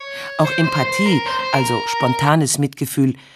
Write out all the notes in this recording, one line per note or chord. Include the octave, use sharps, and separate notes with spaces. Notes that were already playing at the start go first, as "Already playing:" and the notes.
Already playing: C#5
C5
C5
C5
A#4
C5
C5
A#4